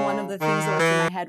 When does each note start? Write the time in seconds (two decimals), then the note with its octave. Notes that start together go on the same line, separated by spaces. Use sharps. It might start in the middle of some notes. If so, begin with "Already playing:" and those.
Already playing: C#3
0.41 D#3
0.78 E3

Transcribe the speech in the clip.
one of the things that went through my head